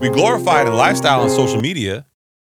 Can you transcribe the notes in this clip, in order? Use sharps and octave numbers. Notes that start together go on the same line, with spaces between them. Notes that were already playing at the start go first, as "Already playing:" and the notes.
Already playing: C3 G#4 C5
F3
F3 A#4 C#5
C3
C3 G#4 C5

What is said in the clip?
We glorify it in lifestyle and social media.